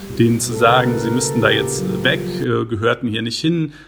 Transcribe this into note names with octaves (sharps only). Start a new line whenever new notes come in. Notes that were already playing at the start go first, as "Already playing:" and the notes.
Already playing: G3
B2
B2
B2 A4
A#4
C#3 B4
A#3
A#4
A#3
A4
C#3
A#2 G4
A#2
F#3
A#2
F3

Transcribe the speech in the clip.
denen zu sagen, sie müssten da jetzt weg, äh, gehörten hier nicht hin.